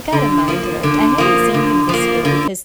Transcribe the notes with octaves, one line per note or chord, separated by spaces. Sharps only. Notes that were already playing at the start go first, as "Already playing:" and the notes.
D3
F3 A#3
D3
F3 A#3
D3
F3 A#3
D3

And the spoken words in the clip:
got a mind lift. I haven't seen him this year because